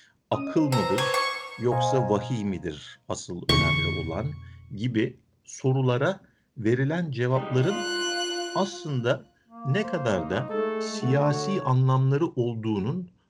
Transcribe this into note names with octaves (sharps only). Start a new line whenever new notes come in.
C#4 D#5 D#6
C5
B4 C5 A#5 E6
C#5
C#6
B2 C5 D#5 F5 G#5 A#5
F2 B2 D3 C#6
G3 G#3 D#4
F4 F#6
A#3
C5
D#4
G#3 A3 A4
D3 F#4
C#5